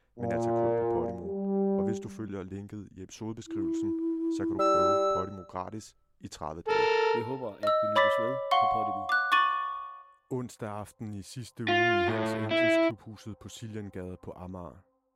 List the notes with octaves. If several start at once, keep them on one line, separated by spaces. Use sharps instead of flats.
A#2
G3
E4
G3 E6
A4 A#4
D#5 E6
C#5 B5 D6 A6 B6
F5 F#5 C6 C#6 G7
D6 F#6
C#6 D6 A6 D#7 F#7
F4
A2
E4